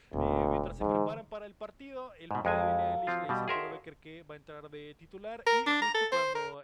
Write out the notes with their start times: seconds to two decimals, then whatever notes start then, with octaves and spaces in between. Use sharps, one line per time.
0.13 E1 D2
0.81 G#2 D3 E3
2.31 G#2 B2
2.45 F2 F#3 G#3 A4 F5 G#5
3.07 F3 C4 F4
3.29 B2 G3 D#5 G5 D#6
3.48 F#4 G#4 A#4 C#5 E5 C6
5.46 A#4
5.66 D4
5.82 A#5
5.95 A4
6.12 C5
6.35 A#4